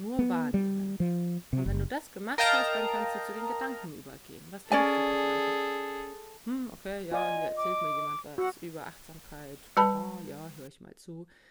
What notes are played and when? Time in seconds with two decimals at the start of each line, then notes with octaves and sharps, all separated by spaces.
0.19 B3
0.54 G3
1.00 F3
1.53 C3
1.66 F#1
2.38 A#4 D#5 F5 G5 A5 A#5
4.72 C#4 G#4 A4 D5 G#5
7.12 F4 D5 D#5 G#5
7.57 D6
8.38 F#4 F#5 E6
9.77 G3 B4 A5 B5